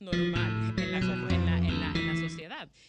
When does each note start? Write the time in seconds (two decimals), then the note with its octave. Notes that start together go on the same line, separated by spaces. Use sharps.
0.12 F3
0.35 A2
0.77 F#3
1.01 B2
1.30 F2
1.68 D2
1.95 E3